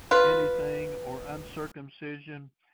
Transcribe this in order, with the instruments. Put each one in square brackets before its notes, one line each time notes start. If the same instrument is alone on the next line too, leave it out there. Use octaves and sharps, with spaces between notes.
[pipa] F4 B4